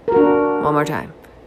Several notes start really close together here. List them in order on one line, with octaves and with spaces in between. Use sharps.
A#4 F#4 D4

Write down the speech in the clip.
One more time.